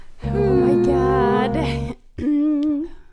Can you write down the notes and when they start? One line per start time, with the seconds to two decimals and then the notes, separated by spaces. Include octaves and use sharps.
0.24 C#2 A#3
0.56 B2 G#3
0.88 C#2 A#3
1.20 B2 G#3
1.52 C#2